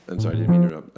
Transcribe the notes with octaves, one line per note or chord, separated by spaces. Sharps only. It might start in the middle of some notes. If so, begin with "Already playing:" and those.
A2
A2
F3